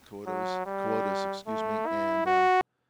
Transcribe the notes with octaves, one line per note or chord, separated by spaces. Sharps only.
F#3
G3
A3
E4
F#4